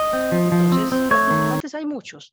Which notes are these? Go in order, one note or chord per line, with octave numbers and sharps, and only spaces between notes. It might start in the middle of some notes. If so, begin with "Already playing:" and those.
Already playing: D#5
C4
F3
F3
C4
C4
A3 C#5
D#3